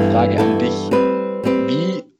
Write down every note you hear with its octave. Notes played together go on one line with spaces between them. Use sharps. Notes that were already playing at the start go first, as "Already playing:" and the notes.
Already playing: G2 E3 B3 E4 A4
G2 E3 B3 E4 A4
G3 C4 G4 B4
G3 C4 G4 B4